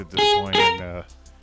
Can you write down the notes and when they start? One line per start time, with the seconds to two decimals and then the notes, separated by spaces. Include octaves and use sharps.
0.19 G#4
0.55 G#4
0.60 A#4